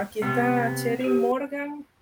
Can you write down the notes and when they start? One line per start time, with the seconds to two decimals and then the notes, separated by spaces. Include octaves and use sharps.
0.22 C3 G#3 B3
1.00 G4 C5